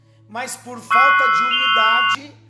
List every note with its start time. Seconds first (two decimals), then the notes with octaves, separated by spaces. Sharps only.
0.91 C#6 E6 F#6 C7 D#7
1.51 F7 G7